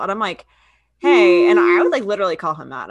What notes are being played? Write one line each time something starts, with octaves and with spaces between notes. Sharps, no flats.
F4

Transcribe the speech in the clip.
And I'm like, hey, and I would like literally call him out.